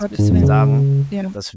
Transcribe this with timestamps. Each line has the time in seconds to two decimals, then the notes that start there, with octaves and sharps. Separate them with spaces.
0.19 G#2
0.31 F2
0.43 C#3